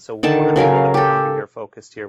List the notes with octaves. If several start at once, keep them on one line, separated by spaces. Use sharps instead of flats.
D3 D#3 A5
C#3 F#3 A#4 F5
G4 A4